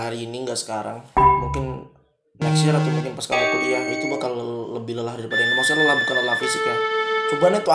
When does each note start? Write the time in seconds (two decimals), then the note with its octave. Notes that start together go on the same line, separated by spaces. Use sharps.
1.17 C#2 G5 B5
2.42 D#3
3.32 D#4 G4 C#5 C#7
5.33 A6
6.42 A4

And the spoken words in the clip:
hari ini nggak sekarang mungkin next year atau mungkin pas kamu kuliah itu bakal lebih lelah daripada ini. Maksudnya lelah bukan lelah fisik ya. Cobaan itu